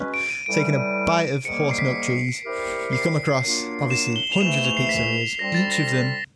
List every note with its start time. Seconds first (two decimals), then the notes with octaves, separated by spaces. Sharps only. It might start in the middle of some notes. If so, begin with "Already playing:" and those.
Already playing: B2 G#3 C#4 F#4 B4
0.14 D7
0.30 D#7
0.46 A2 E3 G3 D7
1.45 G#2 D#3 G3 A#3 C#7
1.71 C7
1.79 B6
2.44 G3 C4 E4 G4 A#4
2.93 C7
3.42 A#2 F#3 A#3 D4 F4
3.90 E7
4.16 G7
4.23 F#7
4.32 F7
4.41 G#2 E3 A3 E7
4.53 E7
4.65 F7
4.77 C7
4.89 B6
5.38 D2 D3 G3 C4 A#6
5.54 A6
5.72 A#6
5.88 A#6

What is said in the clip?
taking a bite of horse milk cheese, you come across obviously hundreds of pizzerias. Each of them